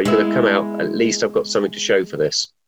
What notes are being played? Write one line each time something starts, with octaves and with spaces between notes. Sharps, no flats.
G#3 B3 E4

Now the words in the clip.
You're going to come out, at least I've got something to show for this.